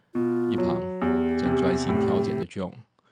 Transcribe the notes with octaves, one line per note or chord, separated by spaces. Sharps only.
B2 F4
F#3
E2 G4
C3
A2